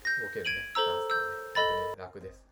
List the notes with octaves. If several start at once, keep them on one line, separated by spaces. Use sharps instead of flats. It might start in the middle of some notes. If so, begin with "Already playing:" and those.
G6 A#6
G#6 D7 D#7 F#7
A4 C5 A#5 E6
E6 G6
A4 D#5 B5 A6